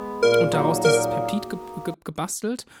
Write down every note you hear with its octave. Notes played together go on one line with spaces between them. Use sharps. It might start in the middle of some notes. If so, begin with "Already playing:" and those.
Already playing: G#3 B3
A#2 A#4
F#3 A#3 D#4
A#2 A#4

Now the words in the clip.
und daraus dieses Peptid ge ge gebastelt.